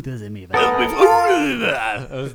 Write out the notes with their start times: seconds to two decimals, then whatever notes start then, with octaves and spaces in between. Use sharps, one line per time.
0.54 B3 A4 A#4 D#6
1.00 F4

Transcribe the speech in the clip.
dass er mir Also